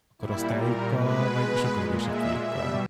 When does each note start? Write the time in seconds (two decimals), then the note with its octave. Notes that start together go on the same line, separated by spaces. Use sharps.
0.19 A#2 G3 E4
0.56 A#4
0.94 B2 G#3 B4
1.67 A#2 G#3
2.04 E5
2.42 B2 G3 E5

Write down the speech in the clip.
A korosztályukkal, vagy sokkal idősebb fiúkkal?